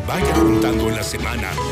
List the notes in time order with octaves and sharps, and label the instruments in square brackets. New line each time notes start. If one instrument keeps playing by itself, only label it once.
[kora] F#3
C#3
D#3
A2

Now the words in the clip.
vaya juntando en la semana